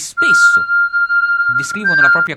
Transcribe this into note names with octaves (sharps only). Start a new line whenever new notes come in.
F6
F6
G6
F6